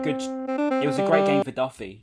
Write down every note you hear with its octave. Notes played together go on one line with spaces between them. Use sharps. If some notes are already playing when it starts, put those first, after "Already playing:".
Already playing: C4
C4
D4
C4
C4
G3
G3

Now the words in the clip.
good. It was a great game for Duffy.